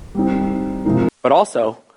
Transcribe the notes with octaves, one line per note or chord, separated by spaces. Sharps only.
G3 C4 D#4
C3 F3 G#3 D#4 A#4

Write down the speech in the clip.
But also,